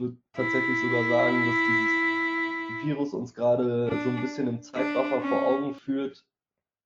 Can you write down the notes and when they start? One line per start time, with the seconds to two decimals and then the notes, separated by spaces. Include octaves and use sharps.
0.37 E4
3.88 D4
4.77 D4
5.21 C#4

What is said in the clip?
würde tatsächlich sogar sagen, dass dieses Virus uns gerade so ein bisschen im Zeitraffer vor Augen führt,